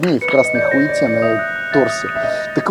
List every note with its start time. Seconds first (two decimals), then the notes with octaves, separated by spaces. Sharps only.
0.21 B4 C#7
0.38 C#7
0.44 D#5
0.54 D5 G6
0.63 C#5
0.71 C5 A#6
0.89 D5 A#6
1.06 D5 C#7
1.22 E5 D#6
1.39 F#6
1.56 F#6
1.72 E5 A6
1.89 D#6
2.07 D#6
2.15 E5
2.23 D#5 F#6
2.40 A#6